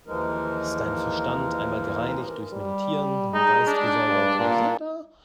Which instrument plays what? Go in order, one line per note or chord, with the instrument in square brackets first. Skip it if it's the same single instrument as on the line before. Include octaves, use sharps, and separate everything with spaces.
[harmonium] D#2 E3 F3 G#3 D#4 A#4
[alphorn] G3
[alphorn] G#3 [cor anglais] D#4
[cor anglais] D4
[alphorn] G2
A#2